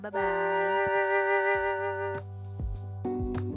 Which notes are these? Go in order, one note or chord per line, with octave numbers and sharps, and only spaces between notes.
G4 D5 A#5 F#6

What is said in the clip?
Bye bye.